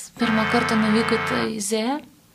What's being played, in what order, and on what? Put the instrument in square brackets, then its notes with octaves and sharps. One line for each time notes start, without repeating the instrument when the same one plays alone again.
[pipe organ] F#2 D3 F3 A4
A4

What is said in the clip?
pirmą kartą nuvyko į Taizė,